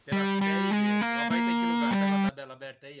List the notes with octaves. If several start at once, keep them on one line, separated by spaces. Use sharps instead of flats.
G3
G3
G#3
A#3
A#3
G3